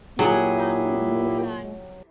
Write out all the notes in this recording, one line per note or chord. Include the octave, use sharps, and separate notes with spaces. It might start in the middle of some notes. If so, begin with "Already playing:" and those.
A#2 F#3 E4 G4 G#4